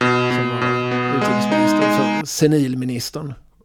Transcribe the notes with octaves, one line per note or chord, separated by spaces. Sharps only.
B2
B2
B2
B3
G#3
D#4
G#3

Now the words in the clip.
som var utrikesminister för senilministern.